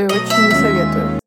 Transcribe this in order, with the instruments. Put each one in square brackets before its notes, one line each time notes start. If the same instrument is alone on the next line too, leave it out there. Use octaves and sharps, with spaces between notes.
[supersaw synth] B2 F#3 A3 [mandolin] D#5
[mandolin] E5
[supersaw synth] D#2 D#3 G#3 C#4 F4 [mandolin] E5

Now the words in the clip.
я очень не советую.